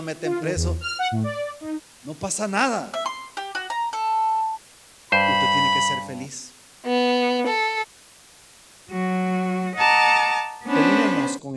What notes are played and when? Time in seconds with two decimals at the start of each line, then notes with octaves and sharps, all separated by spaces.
0.24 F4
0.40 D#3
0.56 E2
0.81 F6
0.99 F#5
1.11 A2
1.24 D5
1.61 D#4
2.94 E5
3.06 C6
3.37 G4
3.55 F#4
3.70 A#5
3.93 A4
5.12 G2 C5 B5
6.86 B3
7.47 A4
8.90 F#3 F#4
9.76 D#5 F#5 A5 A#5 D6
10.66 B3 C#4 D4 B4 C5